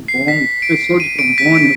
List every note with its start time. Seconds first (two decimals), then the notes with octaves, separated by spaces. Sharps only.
0.08 C7
0.28 B6
0.62 D7
1.00 D#7
1.19 D7
1.38 B6
1.55 D7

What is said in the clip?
bom, professor de trombone no